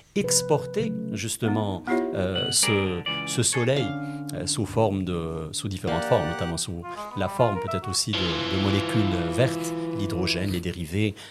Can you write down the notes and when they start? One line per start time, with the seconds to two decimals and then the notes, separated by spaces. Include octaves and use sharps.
0.20 C3 F3 B4
0.80 C#3 F#3 A3
1.44 A#3 B3 D#4
1.88 B3 E4 F4 G4 C#5 E5
2.36 B2 F#5
2.63 G3 C4 G#4 A#4 D5
2.87 D3
3.06 C#2 E3 D5
3.53 G#4 A4 C#5
3.76 D3 C#4 F5
5.87 A#3 G4 D5 F#5 F#6
6.83 F4
6.96 G#3
7.11 B3
7.26 G3
7.39 F4
7.55 A#4
7.68 E5
7.83 F#4
8.15 E3 F4